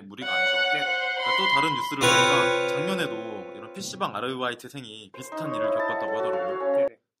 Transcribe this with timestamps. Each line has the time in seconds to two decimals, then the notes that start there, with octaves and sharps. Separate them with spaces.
0.21 C#5 F#5
0.78 C5 F#5
1.19 B5 C6
2.01 C4 F4 B4 C#5
5.14 C5
5.32 D#4
5.45 C#5
5.64 E4
5.79 A5
5.92 F#5
6.08 A4
6.20 F#4
6.33 F5
6.48 C#5
6.60 C#4
6.73 A#5